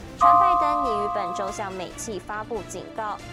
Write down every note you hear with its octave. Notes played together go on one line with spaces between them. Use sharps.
F5 C6 D6 D#6